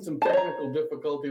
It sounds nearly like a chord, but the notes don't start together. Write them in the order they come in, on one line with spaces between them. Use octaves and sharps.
A5 C5 D#5 C#5 A#5